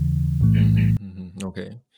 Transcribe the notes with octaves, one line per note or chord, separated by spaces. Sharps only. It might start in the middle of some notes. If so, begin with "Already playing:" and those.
Already playing: D#2 C#3 E3
B1 A2 E3 A3